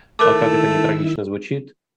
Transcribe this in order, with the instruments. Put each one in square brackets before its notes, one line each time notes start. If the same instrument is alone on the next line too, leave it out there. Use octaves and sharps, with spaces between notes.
[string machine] D#3 E4 E6 [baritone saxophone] A3 [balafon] A#4 D6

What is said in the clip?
а, как это не трагично звучит,